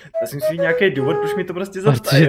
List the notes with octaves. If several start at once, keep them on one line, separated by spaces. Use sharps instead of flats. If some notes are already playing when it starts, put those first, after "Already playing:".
E5
D#5
C#5
B4
G#4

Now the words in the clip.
Já si myslím nějaký důvod, proč mi to prostě Protože zastavil.